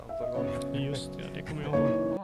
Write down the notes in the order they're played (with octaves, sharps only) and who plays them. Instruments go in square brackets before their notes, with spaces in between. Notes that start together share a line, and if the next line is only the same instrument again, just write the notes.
[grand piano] E5
D#5
[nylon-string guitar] F#2 C#3 F#3 B3 [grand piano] C#5
[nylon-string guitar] F#2 C#3 E3 A#3 D#4 [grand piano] C#5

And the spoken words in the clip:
antal gånger. Just det, det kommer jag ihåg.